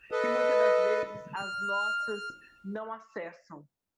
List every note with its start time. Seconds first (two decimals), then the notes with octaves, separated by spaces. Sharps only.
0.11 A4 B4 D#5
1.36 F6